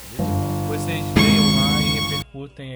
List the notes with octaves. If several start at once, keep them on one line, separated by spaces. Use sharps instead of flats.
G1 F#2
D#2 C3 E3 G#3 C#6